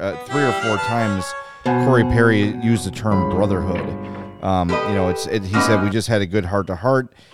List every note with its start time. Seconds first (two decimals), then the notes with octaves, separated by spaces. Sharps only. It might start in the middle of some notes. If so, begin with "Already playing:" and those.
0.10 B3
0.29 G3 E4 G4
0.60 G3 F5
0.76 B4 A5
0.96 C#4
1.19 C#5
1.66 B2 C5 F#5 G#5
3.11 G1 G#3 B5
4.69 G4 A4 B4 D#5
5.53 G#3 A#3 B3 C#4 D#4 B4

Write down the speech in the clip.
Uh, three or four times, Corey Perry used the term brotherhood. Um, you know, it's it, he said we just had a good heart to heart.